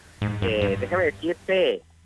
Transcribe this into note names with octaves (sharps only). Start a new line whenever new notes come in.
G#2
G2
G2